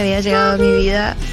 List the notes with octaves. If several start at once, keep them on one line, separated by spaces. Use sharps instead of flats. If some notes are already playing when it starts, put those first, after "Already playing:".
A4
A#4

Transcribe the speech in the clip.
había llegado a mi vida